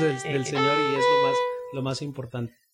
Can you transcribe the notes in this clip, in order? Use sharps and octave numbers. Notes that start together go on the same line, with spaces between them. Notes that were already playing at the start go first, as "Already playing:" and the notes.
Already playing: G4
A4
B4